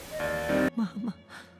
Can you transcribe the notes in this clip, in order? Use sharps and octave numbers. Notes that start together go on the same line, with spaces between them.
D#5
D#2 D5
D#3 G3 C4 D#4